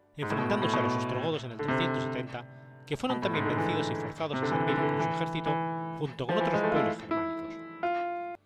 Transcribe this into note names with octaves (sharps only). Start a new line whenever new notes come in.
G#2
A2
B2
A2
A2
B2
D3
C3
B2
A2
G#2
D3
E3
C3
D3
E3
D3
E3
D3
E3
E3
F3
E3
G#3
A3
F4
E4
E4
F4